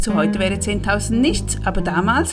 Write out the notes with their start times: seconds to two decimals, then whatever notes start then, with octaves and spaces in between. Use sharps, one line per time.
0.09 G#3
0.35 G1
0.53 E2
0.72 G#1
1.13 G3
1.28 G#1
1.80 F3
2.03 E2